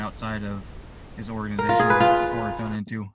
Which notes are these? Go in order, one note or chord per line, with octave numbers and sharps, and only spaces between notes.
A#4
F4
G#4
B4
F4